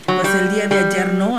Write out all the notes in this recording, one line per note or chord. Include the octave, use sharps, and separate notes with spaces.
F#3
G3
G3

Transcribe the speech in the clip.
pues el día de ayer, ¿no?